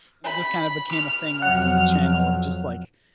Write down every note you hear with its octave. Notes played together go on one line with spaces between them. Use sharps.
B5
F6
F2 F#3 F#5